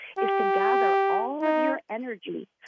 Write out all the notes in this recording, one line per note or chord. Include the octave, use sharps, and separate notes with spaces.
G4
D#4